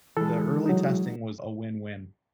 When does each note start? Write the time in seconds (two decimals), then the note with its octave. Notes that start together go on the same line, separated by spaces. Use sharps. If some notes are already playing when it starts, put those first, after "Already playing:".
0.17 E3 G#3 A4
0.66 F#3 D#4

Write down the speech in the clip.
The early testing was a win-win.